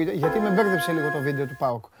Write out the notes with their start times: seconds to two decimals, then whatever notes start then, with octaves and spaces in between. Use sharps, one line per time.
0.23 C4 F4 A4 B4 G#6